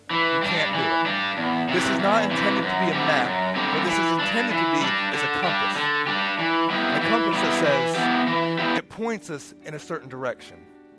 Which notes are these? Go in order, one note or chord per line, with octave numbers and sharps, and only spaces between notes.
E3
G3 D4
E3
G3 D4
E2
C3 E3
E2
C3 E3
F#2
D3 G3 C4 G4
F#2
D3 G3 C4 G4
E3
G3 D4
E3
G3 D4
D3
G3 D4 G4
D3
G3 D4 G4
E3
G3 B3 E4 G4
E3
G3 B3 E4 G4
E3
B3 E4 G4
E3
B3 E4 G4